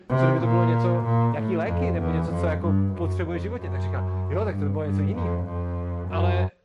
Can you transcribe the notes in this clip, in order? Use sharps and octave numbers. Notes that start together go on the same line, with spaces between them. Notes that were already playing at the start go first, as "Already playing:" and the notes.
C3
A#2
A#2
A2
F2
E2
F2
G2
F#2
F2
F#2
G2
G2
F2
F2
F#2